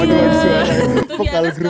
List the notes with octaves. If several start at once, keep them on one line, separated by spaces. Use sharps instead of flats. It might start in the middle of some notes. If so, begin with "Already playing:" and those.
Already playing: F#1 D#2 C#3 D#4 E4
C#4
D#2 D4
G#3 C#4
C3
B3
C4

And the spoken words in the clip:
paduan suara ya, Tuh vokal grup.